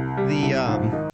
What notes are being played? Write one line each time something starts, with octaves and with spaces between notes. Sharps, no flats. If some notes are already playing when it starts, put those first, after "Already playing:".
Already playing: C2
G3
C2
G#2 F3 F4
D#3 D#4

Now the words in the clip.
the um,